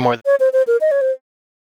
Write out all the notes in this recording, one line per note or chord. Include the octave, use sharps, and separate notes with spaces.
C#5
C5
C5
A#4
D#5
C#5
C5